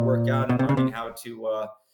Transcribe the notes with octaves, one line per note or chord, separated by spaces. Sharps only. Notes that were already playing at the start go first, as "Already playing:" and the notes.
Already playing: A#2
B2
C3
C#3
C3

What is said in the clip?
work out and learning how to uh,